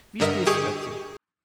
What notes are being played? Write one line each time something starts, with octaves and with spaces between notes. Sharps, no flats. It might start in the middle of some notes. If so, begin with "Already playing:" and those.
G2 D3 A#4 D#5 E5 B6
G4 G#4 C#6 D#6